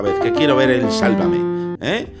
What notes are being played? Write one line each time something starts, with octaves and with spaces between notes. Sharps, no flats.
G4
F4
D4
D4
C4
A3
G3
F3